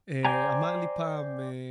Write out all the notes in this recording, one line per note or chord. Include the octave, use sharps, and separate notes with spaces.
C5 D5 G5 G#5 A#5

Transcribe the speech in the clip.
אה, אמר לי פעם